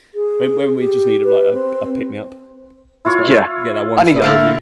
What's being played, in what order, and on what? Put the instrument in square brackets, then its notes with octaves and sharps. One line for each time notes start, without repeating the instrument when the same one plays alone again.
[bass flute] G#4
G4
B4
C4
[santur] E4 F4 C#5
[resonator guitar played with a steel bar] D3 A3 A#3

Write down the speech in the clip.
when when we just need like a, a pick me up, I suppose. Yeah. get that one. I need. star review.